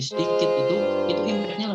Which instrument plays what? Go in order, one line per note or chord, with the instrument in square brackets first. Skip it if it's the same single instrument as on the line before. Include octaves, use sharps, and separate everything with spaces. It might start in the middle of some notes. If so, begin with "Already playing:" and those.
[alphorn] G#3 [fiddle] F4 C5
[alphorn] G2
[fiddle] G#4